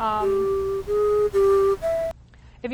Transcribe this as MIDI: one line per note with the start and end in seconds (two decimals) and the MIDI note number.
0.21 0.80 67
0.87 1.26 68
1.33 1.73 67
1.82 2.08 76